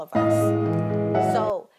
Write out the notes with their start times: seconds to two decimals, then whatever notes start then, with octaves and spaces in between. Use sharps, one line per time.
0.15 A2 D#5 F5
0.40 G#3
0.65 E3
0.89 G#3
1.14 F#3 E5 F#5